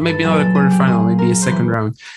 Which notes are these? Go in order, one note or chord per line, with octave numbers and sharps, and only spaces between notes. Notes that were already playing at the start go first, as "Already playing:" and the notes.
Already playing: G2 E3 B4
A4
A#2 F#3 G#4
A4
G#4
G4
A#2 F#3 G#4
A#4
C5
E3 B4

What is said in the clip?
Maybe not a quarterfinal. Maybe a second round.